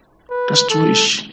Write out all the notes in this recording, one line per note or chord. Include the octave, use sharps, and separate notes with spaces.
B4
A4